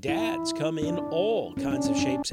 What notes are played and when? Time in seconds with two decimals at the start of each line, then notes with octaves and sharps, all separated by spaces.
0.08 E4
0.82 D4
1.57 C#4
1.71 D4
1.85 C#4
1.99 D4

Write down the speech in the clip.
Dads come in all kinds of shapes